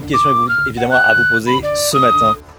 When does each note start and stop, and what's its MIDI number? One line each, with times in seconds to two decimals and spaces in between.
0.14 0.48 86
0.49 0.67 89
0.77 0.90 78
0.91 1.38 90
1.47 1.58 83
1.63 1.92 74
1.93 2.32 87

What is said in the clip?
de questions, évidemment, à vous poser ce matin.